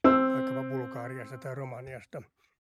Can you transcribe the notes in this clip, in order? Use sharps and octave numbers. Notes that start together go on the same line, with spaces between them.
C4 E6